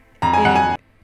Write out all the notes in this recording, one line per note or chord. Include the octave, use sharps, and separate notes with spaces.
F2 A#5
G#5
F2 F#5
G#5